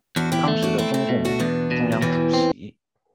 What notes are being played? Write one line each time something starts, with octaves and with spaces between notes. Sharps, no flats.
E2 D4 F#4
E4 G4
A3
D4 F#4
A3 C4 E4
C4 E4
B2
D4 F#4
E2 B3 D4
B2
F#3
E2 E3 G3
C4